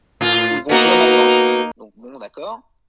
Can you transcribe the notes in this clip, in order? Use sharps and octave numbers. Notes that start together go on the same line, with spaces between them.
A2 F4
A#3 B3 D#4 F#4